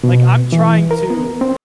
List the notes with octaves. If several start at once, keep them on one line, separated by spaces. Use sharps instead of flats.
B2
E3
A#4
B3
C4